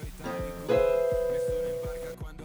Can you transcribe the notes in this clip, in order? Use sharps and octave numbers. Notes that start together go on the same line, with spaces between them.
F2 C4
G#4 B4 C5 E5